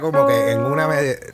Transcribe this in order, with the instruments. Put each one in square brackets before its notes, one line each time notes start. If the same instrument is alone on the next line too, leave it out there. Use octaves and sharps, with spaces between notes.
[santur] C#4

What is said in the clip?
como que en una me,